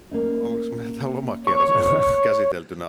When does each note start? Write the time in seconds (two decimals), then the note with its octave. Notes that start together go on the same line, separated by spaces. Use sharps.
0.11 A#3 C#4 D#4
1.47 C#5 C#6